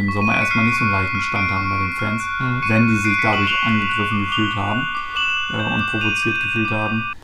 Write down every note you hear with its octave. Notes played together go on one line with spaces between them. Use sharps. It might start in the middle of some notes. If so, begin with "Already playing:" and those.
Already playing: B6
C#6
D#7
F#6 D7
C#7
F6 C7
C#6
C#6
F6
F6 C7 D7
C#6
C#6
F6
F#6
C#6
C#6 C#7 D#7
F#6
F#6 C7 D7
B6 C#7
C#6
E7 F#7
C#6 F7 G7
F#6
F#6
D6
D6 F7 G7
F#6
F#6
D6
D6 E7 F#7
F#6
G6
D6
D6 D#7 F7
G6
G6
D6
D6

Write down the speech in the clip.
im Sommer erstmal nicht so einen leichten Stand haben bei den Fans, Mhm. wenn die sich dadurch angegriffen gefühlt haben äh, und provoziert gefühlt haben.